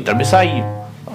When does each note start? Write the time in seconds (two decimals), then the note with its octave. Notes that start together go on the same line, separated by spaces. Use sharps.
0.02 G#2